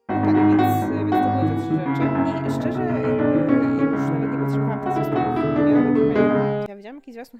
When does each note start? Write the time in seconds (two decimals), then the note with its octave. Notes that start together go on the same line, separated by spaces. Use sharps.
0.09 G#1 F#4
0.23 G#2
0.35 G#2 F#4
0.52 G#1
0.59 F#4
0.68 E3
0.81 G#1
0.97 G#2
1.12 G#1 F#4
1.27 G#1
1.42 E3
1.56 E3
1.70 E3
1.86 C#3
2.00 F#1 E4
2.15 F#2
2.30 C#3
2.45 F#1
2.60 B1
2.75 B1
2.89 B1
3.04 B1
3.19 B1 D4
3.34 E3
3.48 B1 C#4
3.64 B1
3.78 E3 C#4
3.93 C#2
4.08 E3
4.22 C#2
4.38 C#3
4.53 C#2
4.67 C#2
4.82 C#2 F#4
4.96 D3 E4
5.12 E1 F#4
5.26 E1
5.36 E4
5.42 D3
5.56 D3 D4
5.70 E1
5.75 B3
5.85 E1
5.95 D3 A3
6.15 B2 G#3
6.30 C#2